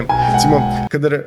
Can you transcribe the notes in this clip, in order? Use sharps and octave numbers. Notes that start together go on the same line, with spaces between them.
B1 G#5
G5
G#3
F#5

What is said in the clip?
vem, recimo, kadar.